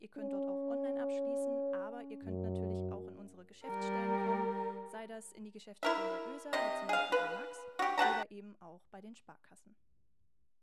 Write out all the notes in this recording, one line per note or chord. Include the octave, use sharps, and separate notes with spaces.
C#4
F#2
G3 A#4
E4 A#4 E5
C3 D#5
G#4 F5
B4
F#4 G4
G4 F#5 A5 A#5